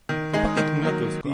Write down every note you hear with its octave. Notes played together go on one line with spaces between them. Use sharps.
D#3
G#3 D#4 G#4
D#3
F#3 A#3